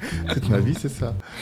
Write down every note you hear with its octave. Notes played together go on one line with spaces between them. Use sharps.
E2 C#3
F#2 B2
A3
G1 F#2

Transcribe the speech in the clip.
Toute ma vie, c'est ça.